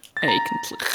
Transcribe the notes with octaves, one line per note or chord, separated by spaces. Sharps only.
A6
A#6
A#5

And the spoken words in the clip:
Eigentlich.